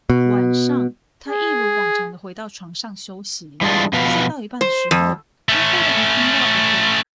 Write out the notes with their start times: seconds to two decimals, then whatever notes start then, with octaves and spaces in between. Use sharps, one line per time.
0.10 B2
1.28 G#4
3.61 E3 G3 G#3 D4 F4
3.93 B2 F3 B3 F#4 B4 F5
4.61 C5
4.91 F2
5.49 A3 C#4